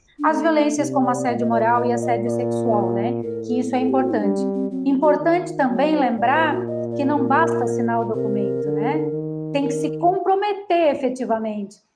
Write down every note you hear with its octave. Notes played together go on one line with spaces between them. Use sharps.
D4
A3 D#4
C3 D#4
D5
D5
C5
D5
A#2 D#5
D#5
D5
D#5
D5
D#5
D5
D#5
D5
A2 A#4
A4
A4
G4
F#4
D#4
G3 D4
C4
C4
F#3 C4
F#4
D#3
F#3
C5
A#2 D5
C5
F#4
D#5
D5
A#2 A#4
C3 A#4
D3
D#3
D#3 A#4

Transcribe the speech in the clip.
as violências como assédio moral e assédio sexual, né? Que isso é importante. Importante também lembrar que não basta assinar o documento, né? Tem que se comprometer efetivamente.